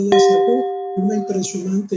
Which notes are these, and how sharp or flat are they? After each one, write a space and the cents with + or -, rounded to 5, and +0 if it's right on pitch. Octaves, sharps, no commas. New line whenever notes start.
G4 +0 F#5 -45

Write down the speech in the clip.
ella sacó, una impresionante